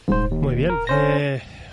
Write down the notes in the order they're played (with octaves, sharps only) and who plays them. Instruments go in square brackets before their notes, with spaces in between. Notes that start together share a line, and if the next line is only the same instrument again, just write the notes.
[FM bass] D#1 [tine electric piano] G#2 C5
[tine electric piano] D#2
A#4
C#4 C5 A#6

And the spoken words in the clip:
muy bien. Eh,